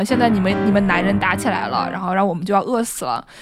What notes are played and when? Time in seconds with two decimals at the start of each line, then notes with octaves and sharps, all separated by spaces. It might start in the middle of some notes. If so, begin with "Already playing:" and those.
0.09 G#2 D#3 G3 C4
0.29 A#1
0.50 G#2 G3 C#4 G4
0.71 C#2
0.91 C3 F3 A#3 D#4
1.12 G#1
1.33 G#2 G3
1.53 G2
1.74 F3 C4